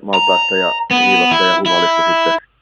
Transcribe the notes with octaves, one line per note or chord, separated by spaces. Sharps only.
A#5
B3
E4
E4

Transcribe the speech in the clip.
maltaasta ja hiivasta ja humalista sitten,